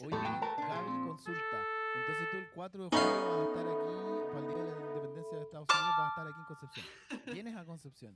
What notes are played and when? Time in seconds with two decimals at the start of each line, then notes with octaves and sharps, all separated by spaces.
0.12 E2 A2 A3 G4 A4
0.25 F#3 G5
0.42 A3 A#4 B4 A5
0.58 A#2 D4
0.72 A#2 F3 G#4
0.88 C4
1.27 A4
2.92 B3 C#4 D#4 A4 E5 F5 B5
5.69 A5 D6 F6